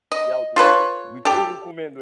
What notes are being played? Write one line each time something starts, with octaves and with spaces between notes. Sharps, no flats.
D#5
F4 A4 B4 C#5
G4 A4